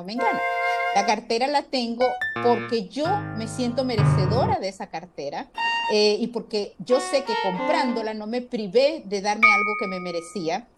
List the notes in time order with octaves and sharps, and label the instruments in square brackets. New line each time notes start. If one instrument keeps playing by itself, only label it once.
[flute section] A#4 C5 F5
[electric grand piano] F#5
A6
A#2
[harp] G#1 C4 F6 A6
G1 F#2 B2 D3 B3 C#4
[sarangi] A#5
[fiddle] F#4
A4 A#4
C4 D4
[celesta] D#6 C#7 D7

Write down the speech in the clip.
o Mengana. La cartera la tengo porque yo me siento merecedora de esa cartera eh, y porque yo sé que comprándola no me privé de darme algo que me merecía.